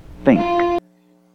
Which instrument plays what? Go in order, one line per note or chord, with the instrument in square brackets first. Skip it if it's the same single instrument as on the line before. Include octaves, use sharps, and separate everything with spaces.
[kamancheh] F4